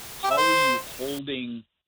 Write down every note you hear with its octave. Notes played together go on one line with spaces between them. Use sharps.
G4
E5
C5